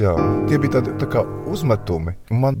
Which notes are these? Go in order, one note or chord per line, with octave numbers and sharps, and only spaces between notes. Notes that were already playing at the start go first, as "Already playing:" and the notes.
G1 G#2 F4 G4 D6